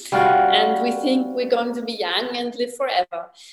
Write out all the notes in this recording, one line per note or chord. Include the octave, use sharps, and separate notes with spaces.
G3 C#4 F4 F#4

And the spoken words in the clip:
and we think we're going to be young and live forever.